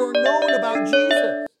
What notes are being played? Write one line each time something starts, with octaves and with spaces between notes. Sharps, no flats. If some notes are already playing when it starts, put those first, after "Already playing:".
Already playing: D4 G4
D5
E5
D5
E5
D4 A4
C#5
E5
D5